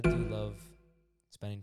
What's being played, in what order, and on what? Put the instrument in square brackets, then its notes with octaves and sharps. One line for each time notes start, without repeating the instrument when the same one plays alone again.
[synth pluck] G#1 E3 F4 D7